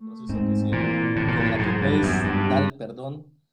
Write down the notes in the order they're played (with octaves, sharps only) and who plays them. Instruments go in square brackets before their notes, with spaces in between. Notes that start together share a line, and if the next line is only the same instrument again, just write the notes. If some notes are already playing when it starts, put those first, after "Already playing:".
Already playing: [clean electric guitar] A3
[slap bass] G#2 [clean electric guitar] C4
[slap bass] A#2 [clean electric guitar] E3
[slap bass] A2 [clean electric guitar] E3
[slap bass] A#2
A2
A2
[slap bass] G#2 [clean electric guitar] F#3
[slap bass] G2
[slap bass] F#2 [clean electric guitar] B3
[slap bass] G2
[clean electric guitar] D4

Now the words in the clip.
proceso que se, que en la que puedes dar el perdón